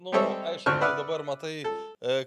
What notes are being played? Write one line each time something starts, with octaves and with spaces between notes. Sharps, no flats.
G3 G#3 C4 A4 C#5 E5
G#1 D2 C5 C#6 F6 F#6
B4 D5 E5 F#5 D#6 F6
A4